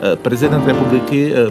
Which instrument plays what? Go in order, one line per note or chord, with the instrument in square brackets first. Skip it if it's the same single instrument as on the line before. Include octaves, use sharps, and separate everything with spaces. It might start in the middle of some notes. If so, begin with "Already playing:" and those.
Already playing: [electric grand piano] D#4 G4
F4
[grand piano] F1 F2 D3 [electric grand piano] D#4 G4
[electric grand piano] D#4 G4
D4 F4
A#3 D4